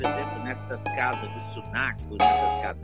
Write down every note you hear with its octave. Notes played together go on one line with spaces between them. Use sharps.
D4 A4 F#5
G#5
A3
G#4 C#5 F5 F#5 G#5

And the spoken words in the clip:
exemplo, nessas casas de sunaco, nessas casas,